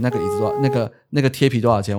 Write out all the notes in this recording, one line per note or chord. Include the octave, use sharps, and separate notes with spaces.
G#4